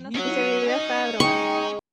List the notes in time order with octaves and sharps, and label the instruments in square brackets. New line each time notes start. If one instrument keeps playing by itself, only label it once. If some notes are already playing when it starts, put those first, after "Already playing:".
[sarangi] F#3 [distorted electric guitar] C#4
[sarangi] D#4
[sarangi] G#3 [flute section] D#4 G5 [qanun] C#6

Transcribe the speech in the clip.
no sé, ese video estaba drogado.